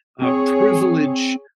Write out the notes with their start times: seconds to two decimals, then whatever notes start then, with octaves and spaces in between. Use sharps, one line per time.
0.22 C4 G#4 C#5